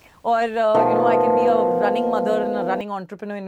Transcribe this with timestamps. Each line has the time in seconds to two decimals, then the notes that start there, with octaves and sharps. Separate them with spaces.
0.75 B2 D#3 F3 A3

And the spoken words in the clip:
or uh, you know I can be a running mother and a running entrepreneur in